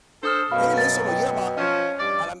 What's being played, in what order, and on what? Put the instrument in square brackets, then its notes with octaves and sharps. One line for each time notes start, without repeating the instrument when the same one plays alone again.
[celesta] D4 D#6 F6 [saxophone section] A4 C5
[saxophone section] F#2 B2 [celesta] F5 B5 F6
[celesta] A6
G5
[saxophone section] F3 C#4 [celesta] D#5
[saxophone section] G2 D5